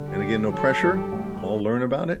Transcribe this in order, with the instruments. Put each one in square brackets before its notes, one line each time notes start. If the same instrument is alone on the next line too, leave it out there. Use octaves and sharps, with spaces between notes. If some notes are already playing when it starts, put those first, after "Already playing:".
Already playing: [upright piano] D3 G3
[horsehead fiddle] G4
[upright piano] G3
[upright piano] F#3 [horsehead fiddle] A4
[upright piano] G2
[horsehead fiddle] G4
[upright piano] A1
A3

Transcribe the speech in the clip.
And again, no pressure. Call, learn about it.